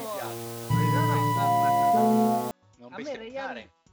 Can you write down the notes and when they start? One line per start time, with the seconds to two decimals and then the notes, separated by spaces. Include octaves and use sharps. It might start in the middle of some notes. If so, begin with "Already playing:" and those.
0.21 A#2
0.70 A#2 D3 D#3 F3 B5
1.35 C#2 F5
1.93 B2 A3